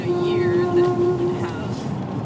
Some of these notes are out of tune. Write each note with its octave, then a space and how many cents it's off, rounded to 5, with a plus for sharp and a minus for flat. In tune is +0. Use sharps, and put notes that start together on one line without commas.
F4 +20